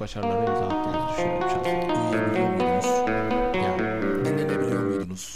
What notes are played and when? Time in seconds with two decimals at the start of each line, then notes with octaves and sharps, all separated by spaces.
0.23 A#3
0.47 F#4
0.70 D#4
0.94 D#4
1.18 F3
1.41 F#4
1.65 F3
1.89 D#4
2.13 A2
2.36 F#3
2.60 B3
2.84 B3
3.07 A2
3.31 B3
3.54 F#3
3.79 A2
4.02 G2
4.25 D#3
4.49 G2
4.72 G2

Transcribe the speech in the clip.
başarılara imza attığımızı düşünüyorum şahsen. Uyuyabiliyor muydunuz? Ya Dinlenebiliyor muydunuz?